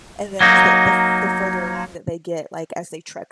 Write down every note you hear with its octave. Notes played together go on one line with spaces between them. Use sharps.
F#3 A#3 D#4